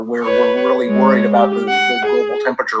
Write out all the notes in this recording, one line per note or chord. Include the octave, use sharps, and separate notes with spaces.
B4 C#5
G#3 C#5
G4
F#5
G#4